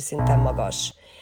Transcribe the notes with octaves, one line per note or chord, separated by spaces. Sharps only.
B1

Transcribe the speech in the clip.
szinten magas.